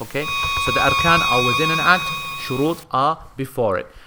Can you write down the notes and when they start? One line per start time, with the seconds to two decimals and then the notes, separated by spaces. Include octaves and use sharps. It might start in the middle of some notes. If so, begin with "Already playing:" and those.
0.23 C#6 D#6